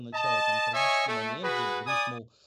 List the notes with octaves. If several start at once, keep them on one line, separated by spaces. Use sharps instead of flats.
D#5 A5
C#5 D#5 E5 G#5 C#6
A3
F#4 G#4 B4
D5 G#5 D#6